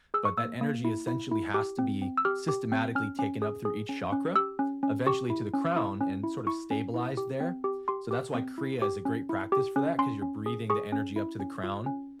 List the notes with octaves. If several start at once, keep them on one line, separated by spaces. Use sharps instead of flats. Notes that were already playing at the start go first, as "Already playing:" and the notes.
G#4 E6
C#6
A#3 E6
A#3
E4
E4
E4
G4
C4
C4
E6
G4 F6
G4
C4
C#4 F6
C#4
G#4
G#4
C#4
C#4
G4 E6
C#4
C#4
G4 C#6
E4
C#4
E4
C#4
E4
E4 C#6
C#4
E4
G4
C4
G4
G4 C6
G4
C4
E4
G4
C#4
E4
G4
C#4
C#4 C6
C#4
G#4
G#4 C#6
C#4
E4
C#4
F4
C#4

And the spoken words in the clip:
but that energy essentially has to be systematically taken up through each chakra, eventually to the crown and sort of stabilized there. So that's why Kriya is a great practice for that because you're breathing the energy up to the crown,